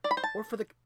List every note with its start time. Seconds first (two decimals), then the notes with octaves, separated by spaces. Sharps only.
0.04 D5
0.11 B5
0.17 C5
0.24 A5